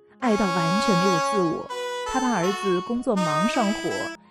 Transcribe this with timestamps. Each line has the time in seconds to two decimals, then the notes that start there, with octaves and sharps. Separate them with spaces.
0.23 C#4
1.70 B4
2.06 A4
2.43 F#4
3.17 D#4
3.53 E4
3.90 E4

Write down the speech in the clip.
爱到完全没有自我。他怕儿子工作忙上火，